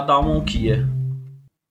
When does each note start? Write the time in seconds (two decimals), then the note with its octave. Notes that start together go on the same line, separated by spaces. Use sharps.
0.22 A3
0.33 G#3
0.44 G#3
0.55 C4
0.67 C3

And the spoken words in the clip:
Dalmon Kia.